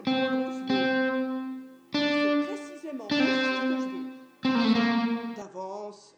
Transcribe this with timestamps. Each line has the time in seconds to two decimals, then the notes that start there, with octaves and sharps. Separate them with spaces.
0.07 C4
0.70 C4
1.94 D4
3.11 D4
3.20 C4
4.45 C4
4.55 A#3
4.65 A3
4.75 A#3